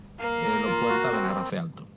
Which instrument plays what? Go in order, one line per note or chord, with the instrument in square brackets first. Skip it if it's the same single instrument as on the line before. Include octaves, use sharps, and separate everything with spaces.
[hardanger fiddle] A#3 [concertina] F5
[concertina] A#4
F4
F#4
C4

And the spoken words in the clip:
eh, los puertos a Benarrafe Alto.